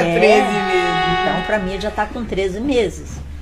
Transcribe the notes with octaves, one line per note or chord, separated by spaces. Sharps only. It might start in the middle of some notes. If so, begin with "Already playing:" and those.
F#4 G#4